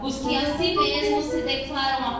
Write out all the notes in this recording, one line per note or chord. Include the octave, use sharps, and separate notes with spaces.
B3 A5
D4
B5
E4
G#4 D6
B5
G#4
G#5
B4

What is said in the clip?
os que a si mesmos se declaram